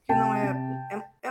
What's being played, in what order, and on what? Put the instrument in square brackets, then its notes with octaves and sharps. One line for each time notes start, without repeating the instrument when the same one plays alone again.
[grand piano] C3 G5 A5
C3